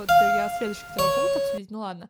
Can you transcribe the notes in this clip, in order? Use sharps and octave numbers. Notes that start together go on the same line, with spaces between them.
F5
C#5